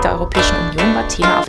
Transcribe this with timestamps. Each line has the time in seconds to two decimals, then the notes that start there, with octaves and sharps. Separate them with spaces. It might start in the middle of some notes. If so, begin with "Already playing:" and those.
Already playing: C#3 F#3 B3
0.35 B2 A3 D4
0.78 B2 A3 D4
1.22 D3 G#3 D4 F4